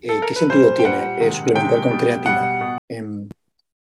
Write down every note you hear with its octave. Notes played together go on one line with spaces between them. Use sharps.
A4
A#4
B4
A#2 G3 C5
G5
A#2 G3 F#5
C3 D#3 G#3
C3 D#3 G#3 G5
B2 G3
B2 G3 F#5
B2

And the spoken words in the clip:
Eh, ¿Qué sentido tiene suplementar con creatina en